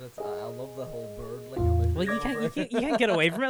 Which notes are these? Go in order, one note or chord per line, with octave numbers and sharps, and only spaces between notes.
G#4 D#5
E2 A2 F4
C#5 D5 D6 G#6 A#6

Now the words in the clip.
It's. I, I love the whole bird like imagery. Well, you can't, you can't you can't get away from it.